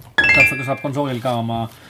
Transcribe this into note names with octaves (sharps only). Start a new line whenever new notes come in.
G#6
E7
C7
E7
D7